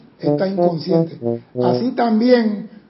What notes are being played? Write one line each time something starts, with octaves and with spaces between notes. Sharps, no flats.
D3
F3
E3
A#2
B2